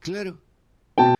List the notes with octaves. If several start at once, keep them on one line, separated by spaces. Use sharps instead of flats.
B2 G5 A5